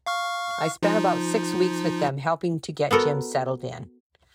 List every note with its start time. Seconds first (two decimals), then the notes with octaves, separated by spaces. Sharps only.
0.06 F5 C#6 F6
0.83 F3 D#4 F4
2.91 B3 F#4 A4 A#4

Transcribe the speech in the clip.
I spent about six weeks with them helping to get Jim settled in.